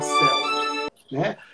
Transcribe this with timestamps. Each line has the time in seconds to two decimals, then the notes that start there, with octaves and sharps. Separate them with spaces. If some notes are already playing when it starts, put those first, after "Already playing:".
Already playing: D4 F#4 A4
0.12 D6
0.47 D4 A4 E6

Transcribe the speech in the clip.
célula, né?